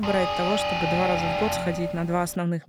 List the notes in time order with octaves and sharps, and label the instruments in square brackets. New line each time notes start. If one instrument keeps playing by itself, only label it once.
[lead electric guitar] F2 G#4 [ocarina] D5